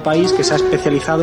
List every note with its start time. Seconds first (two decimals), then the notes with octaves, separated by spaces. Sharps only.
0.13 D#4
0.24 F#4
0.33 G4
0.43 F4
0.52 F#4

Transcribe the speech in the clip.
país que se ha especializado